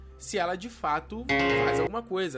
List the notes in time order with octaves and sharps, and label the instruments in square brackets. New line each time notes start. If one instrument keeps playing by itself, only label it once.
[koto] C#3
F3
A#2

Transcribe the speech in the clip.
se ela de fato faz alguma coisa.